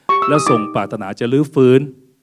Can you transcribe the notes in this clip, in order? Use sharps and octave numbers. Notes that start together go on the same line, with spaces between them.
G4 C#6
E6
G4
D#6
D#4 D6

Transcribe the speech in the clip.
และทรงปรารถนาจะลื้อฟื้น